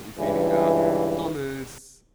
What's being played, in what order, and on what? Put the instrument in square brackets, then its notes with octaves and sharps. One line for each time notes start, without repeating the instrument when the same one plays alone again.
[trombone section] C#2 G2 E3